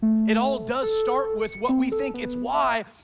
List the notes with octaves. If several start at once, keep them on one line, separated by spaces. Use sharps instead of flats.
A3
A4
C#7
C4
A4
B3
E5